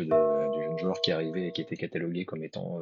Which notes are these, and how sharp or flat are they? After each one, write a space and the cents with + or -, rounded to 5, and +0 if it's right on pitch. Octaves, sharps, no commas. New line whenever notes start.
A#4 +35 E5 +0 C#6 -35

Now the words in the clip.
de- du jeune joueur qui arrivé et qui était catalogué comme étant